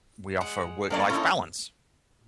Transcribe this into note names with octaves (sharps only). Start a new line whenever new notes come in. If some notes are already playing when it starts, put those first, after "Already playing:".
G#3 F#5
F#2 A3 A#3 A#4 C#5 D5
C#4 D#4 E4 A4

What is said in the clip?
we offer work life balance,